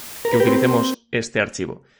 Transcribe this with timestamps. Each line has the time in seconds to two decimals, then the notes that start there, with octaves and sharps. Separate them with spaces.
0.25 A#4
0.32 B4
0.40 G4
0.48 C4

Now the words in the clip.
que utilicemos este archivo.